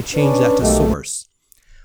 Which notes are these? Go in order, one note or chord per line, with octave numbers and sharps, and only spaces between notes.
C#4 D4 B4
B1 A3 A#3 G4 D#5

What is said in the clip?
change that to source.